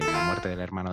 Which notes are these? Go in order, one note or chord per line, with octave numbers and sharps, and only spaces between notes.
A4
E4
F4